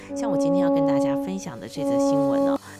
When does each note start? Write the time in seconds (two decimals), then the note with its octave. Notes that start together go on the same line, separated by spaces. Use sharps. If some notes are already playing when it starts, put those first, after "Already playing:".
0.11 C#4
1.78 C#4